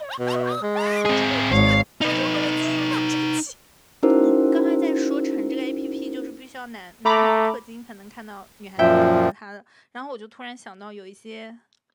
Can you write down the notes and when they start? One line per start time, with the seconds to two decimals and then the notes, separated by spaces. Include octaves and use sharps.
0.19 B2
0.63 G#3
1.05 C4 G#4
1.52 G#1 C#5 F5
2.01 D#4 B4
4.03 C#4 D#4 E4 F#4 A#4 C5
7.05 A3 A#5 B5 D6
8.79 F#2 A#2 F3 E5 G5